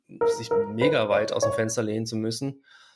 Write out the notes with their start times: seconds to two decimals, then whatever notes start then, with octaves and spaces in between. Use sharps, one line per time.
0.21 A#4
0.51 A#4
0.81 B4
1.12 C#5
1.42 C#5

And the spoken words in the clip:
sich mega weit aus dem Fenster lehnen zu müssen.